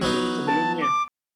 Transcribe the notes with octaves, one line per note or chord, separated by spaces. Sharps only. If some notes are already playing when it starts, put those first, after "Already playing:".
F#3 B3 D#4
A5
D6